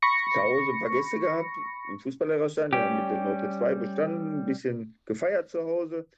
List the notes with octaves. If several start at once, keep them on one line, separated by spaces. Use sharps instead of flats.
B5 C#6 A#6 C#7
G3 C#4 G4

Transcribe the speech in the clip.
zu Hause ein paar Gäste gehabt, im Fußballlehrerschein, die haben mit der Note 2 bestanden, ein bisschen gefeiert zu Hause.